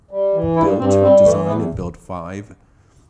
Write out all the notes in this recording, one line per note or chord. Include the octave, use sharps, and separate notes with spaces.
G3
E3
G2 E4
G2 C4
G3 C4
E3 A3
E2 B3